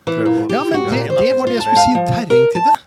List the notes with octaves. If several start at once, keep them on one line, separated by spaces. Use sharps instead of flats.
E3
A#2
G4
F#4
A#2
C5
F4
A5
F5
F3
A#4
A5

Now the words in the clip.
prøve å Ja, men det, elgen, da, det var det jeg skulle si. Terreng til det.